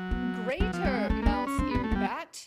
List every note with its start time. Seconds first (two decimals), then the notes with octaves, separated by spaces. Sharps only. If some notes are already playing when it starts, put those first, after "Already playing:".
Already playing: F#3
0.11 B3
0.60 F#3 B3
0.73 F3
0.85 G3 C4
0.97 G#3
1.10 A3 C#4
1.22 A#3 D4
1.34 B3
1.47 C#4
1.59 C4 D4
1.71 B3 C4
1.84 A3
1.92 G3 B3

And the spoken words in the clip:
Greater mouse eared bat.